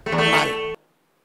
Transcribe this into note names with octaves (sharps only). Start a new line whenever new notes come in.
A3
E2
A3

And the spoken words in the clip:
mal.